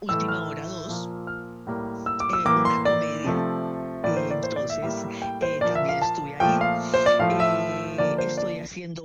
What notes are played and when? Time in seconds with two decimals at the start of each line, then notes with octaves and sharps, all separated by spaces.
0.09 A2 E3 A3 E6
0.28 F6
0.89 A#2 F3 A#3
1.27 F6
1.67 A2 G3 A#3
2.06 E6
2.20 D6
2.33 E6
2.45 A2 E3 A#3 D6
2.65 C6
2.85 D5
3.24 C3 F3 A3
4.04 A2 E3 A#3 D5
4.17 C5
4.31 D5
4.43 C5
4.56 D5
4.70 E5
4.83 A2 G3 A#3
5.22 G5
5.42 C5
5.61 A#2 F3 A#3 D5
5.75 E5
5.89 F5
6.02 A5
6.40 A#2 F3 A3 G5
6.61 F5
6.94 C5
7.06 D5
7.19 A2 F3 A3 F5
7.40 E5
7.98 D3 F3 A#3 D5
8.18 C5
8.37 D5